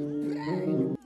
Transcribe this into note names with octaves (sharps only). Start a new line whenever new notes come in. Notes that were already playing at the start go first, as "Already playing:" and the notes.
Already playing: D3
D#3
F#3
D#3
C3